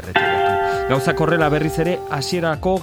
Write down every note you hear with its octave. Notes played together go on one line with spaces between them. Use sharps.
G4 F5 A5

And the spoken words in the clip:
erretiratu. Gauzak horrela berriz ere hasierako